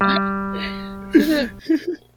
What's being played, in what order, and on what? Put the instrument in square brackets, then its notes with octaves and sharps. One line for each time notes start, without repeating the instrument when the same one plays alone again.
[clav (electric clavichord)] G3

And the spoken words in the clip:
就是